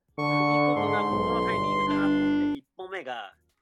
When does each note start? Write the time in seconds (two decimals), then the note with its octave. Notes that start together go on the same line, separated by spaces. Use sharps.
0.18 D3 C#6
0.76 G#2 C6
1.11 B1
1.50 G1
1.88 D4